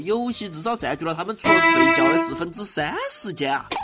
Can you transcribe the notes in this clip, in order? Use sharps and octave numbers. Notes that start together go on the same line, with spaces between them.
E4